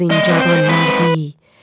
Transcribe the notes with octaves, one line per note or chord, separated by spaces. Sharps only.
G3 D#5
C4 B4
C5
G#2
C4 B4
G#2